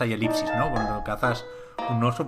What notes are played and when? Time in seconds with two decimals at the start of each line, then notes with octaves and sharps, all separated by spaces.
0.23 D#4 D5 A5
0.47 F5 A5
0.76 G#5
1.25 B4
1.78 A#3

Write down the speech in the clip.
hay elipsis, ¿no? Cuando cazas un oso,